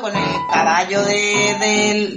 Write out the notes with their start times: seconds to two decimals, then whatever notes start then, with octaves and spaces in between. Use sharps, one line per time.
0.14 F#1 E2 D3 B5
0.35 B5
0.49 A5
0.54 C#2 C#3 F#3 A3 G5
0.94 E2 C#3 F#3 B3
1.34 C#2 C#3 G3 B3 B5
1.48 A5
1.60 G5
1.75 B2 F#3 A3